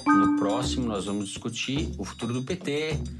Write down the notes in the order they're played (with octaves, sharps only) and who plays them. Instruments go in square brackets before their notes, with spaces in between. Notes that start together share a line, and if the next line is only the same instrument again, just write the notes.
[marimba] D4 A5 D#6 G6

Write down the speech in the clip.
No próximo, nós vamos discutir o futuro do PT